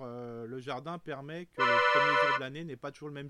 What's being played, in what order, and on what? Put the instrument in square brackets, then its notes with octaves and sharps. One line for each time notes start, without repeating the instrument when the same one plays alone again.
[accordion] B4 D5 C6 E6